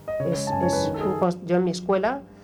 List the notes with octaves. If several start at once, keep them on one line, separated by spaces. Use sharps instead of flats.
D#5
C#3 C#5
G#3
A5
F#2 G#5
C#5
E3
B4
D#3
A4
G#4